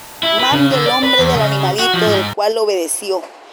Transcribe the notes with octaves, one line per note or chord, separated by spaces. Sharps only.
E4
B4
C#3
D3
D5
B4
E2
C#3
F#4
F3
G#2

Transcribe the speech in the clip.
mando el hombre del animalito del cual obedeció.